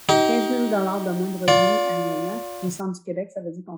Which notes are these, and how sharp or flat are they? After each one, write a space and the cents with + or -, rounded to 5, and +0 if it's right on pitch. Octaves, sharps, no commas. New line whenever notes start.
D#4 +20 G4 -35
F4 +25 D5 -25